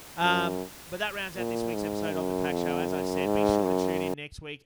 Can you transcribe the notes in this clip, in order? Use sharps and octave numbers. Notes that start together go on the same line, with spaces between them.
F#2
A#2
G#2
F#2
F2
F#2
G#2
F#2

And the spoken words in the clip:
Um, but that rounds out this week's episode of the Pack Show. As I said, be sure to tune in next week.